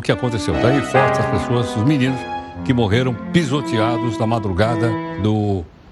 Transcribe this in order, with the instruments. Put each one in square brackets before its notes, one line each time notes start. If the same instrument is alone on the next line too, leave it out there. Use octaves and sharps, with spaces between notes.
[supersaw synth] D4
[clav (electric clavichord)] C2 [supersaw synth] D#5 E5 F#5
[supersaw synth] F#2 C3 [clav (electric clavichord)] G#3 G4 G#4
[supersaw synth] B3
F2 G#5
[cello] F2
F3 A3
E4
E3 E4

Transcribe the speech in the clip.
que aconteceu. Está aí fotos das pessoas, os meninos que morreram pisoteados na madrugada do,